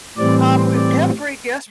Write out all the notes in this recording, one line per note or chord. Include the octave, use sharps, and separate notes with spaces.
A2 E3 G3 C4 D5
D5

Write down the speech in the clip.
Um, we have a great guest.